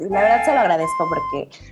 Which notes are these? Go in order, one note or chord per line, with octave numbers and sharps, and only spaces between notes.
A4 F5 G5 G#5
C6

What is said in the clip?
Y la verdad se lo agradezco porque